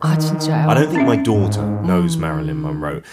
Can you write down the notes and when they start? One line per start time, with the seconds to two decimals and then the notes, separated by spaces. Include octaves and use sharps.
0.03 D#3
0.95 C4 C#4 E5
1.34 G#2